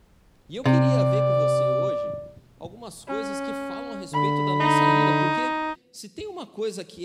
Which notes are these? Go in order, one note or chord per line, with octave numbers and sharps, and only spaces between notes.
C3 D5
C#4
D3 B5
D#4